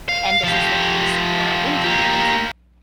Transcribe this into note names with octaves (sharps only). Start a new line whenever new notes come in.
F5
F3 G4
A#3 G4